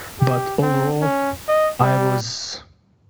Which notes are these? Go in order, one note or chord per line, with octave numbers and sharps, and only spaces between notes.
G4
C4
C#4
D#5
G3